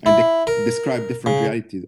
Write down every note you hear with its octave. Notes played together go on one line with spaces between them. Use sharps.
E4
A#4
C#3